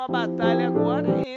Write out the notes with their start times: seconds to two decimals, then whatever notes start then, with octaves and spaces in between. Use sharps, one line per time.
0.09 F3 C4 E4 G4
0.42 F3 C4 E4 G4
0.74 A2 F3 A3 D4 A4
1.07 E3 G3 C4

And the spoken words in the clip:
a batalha agora é